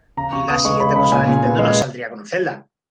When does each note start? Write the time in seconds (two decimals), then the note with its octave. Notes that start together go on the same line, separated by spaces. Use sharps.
0.17 C#3 A#5
0.33 C#3 C#6
0.48 B3 D#6
0.65 G#3 C#6
0.80 C#3 B5
0.96 C#3 B5
1.12 A#2 G#5
1.28 A#2
1.43 B3
1.59 G#3